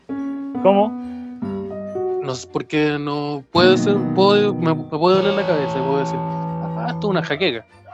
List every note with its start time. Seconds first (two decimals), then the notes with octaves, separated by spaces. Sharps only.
0.09 C#4
0.55 B3
1.42 G2
1.70 D#5
1.95 F#4
3.55 B2 D#3 F#3 A#3 B3
5.14 E3 C#5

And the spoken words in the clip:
¿Cómo? No porque no puede ser, puedo- me, me puede doler la cabeza y puedo decir, ah, esto es una jaqueca.